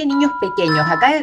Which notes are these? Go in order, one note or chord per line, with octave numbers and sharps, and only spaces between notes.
B5 F6
C6 E6 G6 A6